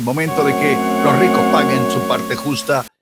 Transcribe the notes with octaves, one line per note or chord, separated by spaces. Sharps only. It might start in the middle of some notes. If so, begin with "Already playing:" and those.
F#2 A3 C4 C#5 F#5